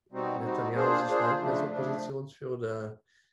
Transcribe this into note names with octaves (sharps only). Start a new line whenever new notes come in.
B2 G3 C4 D#4 F#4
B2 G3 C4 D#4 F#4
A#3 D4 F4 G#4 C5
A#3 D4 F4 G#4 C5
C#3 F3 A3 D4
C#3 F3 A3 D4